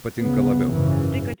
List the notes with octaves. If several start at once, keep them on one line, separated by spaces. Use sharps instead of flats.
D2 C#3 B3
G#1 F#2 C#3 E3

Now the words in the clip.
patinka labiau. Tai, kad